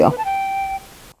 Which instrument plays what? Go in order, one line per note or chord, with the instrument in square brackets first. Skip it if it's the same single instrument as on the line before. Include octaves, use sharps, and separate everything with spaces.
[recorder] B4
A5
G5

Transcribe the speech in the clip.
jag.